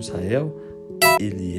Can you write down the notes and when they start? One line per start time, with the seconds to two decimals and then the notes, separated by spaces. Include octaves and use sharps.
1.02 F#4 E5 F5 B5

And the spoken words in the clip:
de Israel, ele